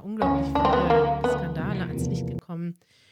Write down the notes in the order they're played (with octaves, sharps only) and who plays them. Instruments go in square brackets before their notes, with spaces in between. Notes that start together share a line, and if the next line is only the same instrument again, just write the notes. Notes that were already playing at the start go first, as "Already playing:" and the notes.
[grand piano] D2 C#3 E3 [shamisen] C#4
[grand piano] D2 C#3 E3 [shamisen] D4
[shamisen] C4
B3
[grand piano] D3 F#3 A3 C4 [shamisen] A#3
[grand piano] D3 F#3 A3 C4 [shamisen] B3
[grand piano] E2 C3 F3 A#3
E2 C3 F3 A#3